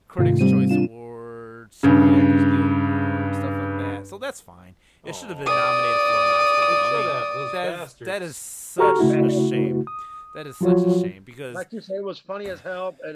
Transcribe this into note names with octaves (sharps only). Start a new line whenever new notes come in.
G#2 C3 D#3 A3 F4
G3 C4 D#7
D4 F4 E7
G2 C#3
D5 D#6
F#4 G4 A4 A#5 C#6 F6
C#3 A3 E4 F#4
D#6
F3 F#3 F4 F#4 C#5